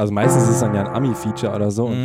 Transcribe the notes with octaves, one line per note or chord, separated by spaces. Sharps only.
C2 C3 F3 C4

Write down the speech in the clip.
Also meistens ist es dann ja ein Ami-Feature oder so und Mhm.